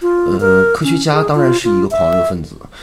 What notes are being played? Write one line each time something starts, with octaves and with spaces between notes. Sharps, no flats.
F4
A#4
C#4
G#4
F4
F4
E5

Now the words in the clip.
呃，科学家当然是一个狂热分子，